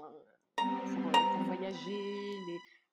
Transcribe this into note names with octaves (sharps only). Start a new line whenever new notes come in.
G3 B3 C4 A#5
A#5
B5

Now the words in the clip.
pour, pour voyager, les,